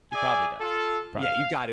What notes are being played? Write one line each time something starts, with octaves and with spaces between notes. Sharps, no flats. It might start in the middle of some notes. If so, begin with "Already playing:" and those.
G#4 D5 E5 G#5
F4 A4
F5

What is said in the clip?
He probably does. He probably yeah, you got to.